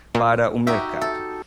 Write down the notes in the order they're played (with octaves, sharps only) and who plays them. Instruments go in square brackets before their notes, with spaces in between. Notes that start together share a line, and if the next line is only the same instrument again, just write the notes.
[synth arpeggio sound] A#2
[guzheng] D#4 F#4 G4 [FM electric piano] E5
[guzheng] A4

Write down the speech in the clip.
para o mercado.